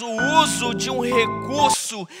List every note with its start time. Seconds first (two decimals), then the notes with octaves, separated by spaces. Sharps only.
0.18 A1 F#6
0.65 G3
1.11 A2 C6
1.57 G3 A5